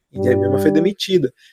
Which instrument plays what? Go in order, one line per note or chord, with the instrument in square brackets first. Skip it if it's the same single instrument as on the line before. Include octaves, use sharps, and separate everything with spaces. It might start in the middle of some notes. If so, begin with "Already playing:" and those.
[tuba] G2 [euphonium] G3